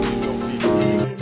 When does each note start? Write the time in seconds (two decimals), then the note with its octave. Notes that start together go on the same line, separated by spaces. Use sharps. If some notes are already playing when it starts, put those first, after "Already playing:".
Already playing: A#2 G3 D4 G#4
0.63 G#2 F3 G#3 D#4